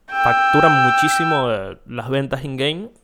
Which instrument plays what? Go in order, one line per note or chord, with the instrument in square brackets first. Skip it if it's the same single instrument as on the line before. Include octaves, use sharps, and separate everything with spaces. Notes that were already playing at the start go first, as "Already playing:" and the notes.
[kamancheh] G5 E6